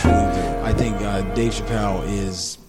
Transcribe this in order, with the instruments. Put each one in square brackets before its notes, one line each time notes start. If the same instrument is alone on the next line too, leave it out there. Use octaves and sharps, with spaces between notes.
[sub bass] E1 [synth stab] E2 [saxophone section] G#2 E3 A#3 [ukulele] C#4 F4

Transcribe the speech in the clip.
truly do. I think uh, Dave Chappelle is.